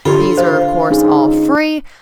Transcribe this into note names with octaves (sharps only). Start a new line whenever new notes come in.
D3 F4 G4 A4 C#5 B5 C6
C5 F5
C#4 D#4 G#4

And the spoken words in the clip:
These are, of course, all free.